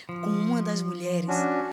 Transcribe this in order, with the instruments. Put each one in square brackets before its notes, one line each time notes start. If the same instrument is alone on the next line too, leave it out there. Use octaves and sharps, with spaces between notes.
[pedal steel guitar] F3
[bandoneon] C#4 D4 F#4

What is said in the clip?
com uma das mulheres